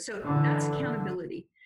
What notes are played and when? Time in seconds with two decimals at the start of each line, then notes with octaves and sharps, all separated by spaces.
0.23 D3 E3
0.78 D3